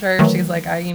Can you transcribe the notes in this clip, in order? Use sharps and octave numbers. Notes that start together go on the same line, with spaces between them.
D#3 E3 F#3 A3